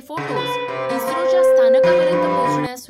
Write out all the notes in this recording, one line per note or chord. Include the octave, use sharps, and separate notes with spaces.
C#3
B4
C3
A#3
C4
F3
G2
D3